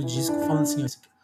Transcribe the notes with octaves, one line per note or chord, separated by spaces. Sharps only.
E3
E3
D4
D4